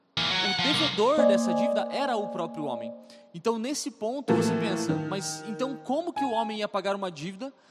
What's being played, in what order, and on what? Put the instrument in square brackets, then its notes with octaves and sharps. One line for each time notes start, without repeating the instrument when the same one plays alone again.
[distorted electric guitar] E3 A#3
F#3
F#5
F3
C2 A#3
[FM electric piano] A#3 C5 D5 D#5 G#5
[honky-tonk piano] A2 E3 F3 A3 A#3
D#3
G#5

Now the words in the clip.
O devedor dessa dívida era o próprio homem. Então nesse ponto você pensa, mas então como que o homem ia pagar uma dívida